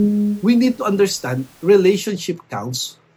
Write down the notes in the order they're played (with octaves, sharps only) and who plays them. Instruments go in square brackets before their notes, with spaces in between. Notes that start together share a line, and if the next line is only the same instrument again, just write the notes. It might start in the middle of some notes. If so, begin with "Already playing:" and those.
Already playing: [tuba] G#3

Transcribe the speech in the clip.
we need to understand relationship counts